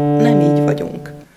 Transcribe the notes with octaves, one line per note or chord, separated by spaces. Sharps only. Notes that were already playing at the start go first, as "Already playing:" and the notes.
Already playing: D3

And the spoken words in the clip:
nem így vagyunk